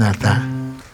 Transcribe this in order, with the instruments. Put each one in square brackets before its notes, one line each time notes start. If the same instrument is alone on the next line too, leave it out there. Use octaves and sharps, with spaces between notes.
[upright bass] C3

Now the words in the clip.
that, that?